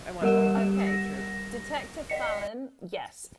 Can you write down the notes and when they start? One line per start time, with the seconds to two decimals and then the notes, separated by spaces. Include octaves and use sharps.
0.22 G3 G4 A#4 F#5 E6 E7
0.87 A#6
2.10 D5 D#5 C#7